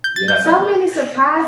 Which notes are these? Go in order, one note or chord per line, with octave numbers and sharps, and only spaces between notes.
G6
A6
G6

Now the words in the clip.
you're not. So many surprises.